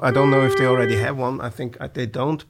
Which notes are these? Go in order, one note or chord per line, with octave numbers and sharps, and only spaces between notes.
G4